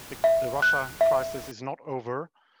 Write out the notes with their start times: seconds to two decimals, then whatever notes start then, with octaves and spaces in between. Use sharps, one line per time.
0.24 E5
0.62 F#6
1.01 E5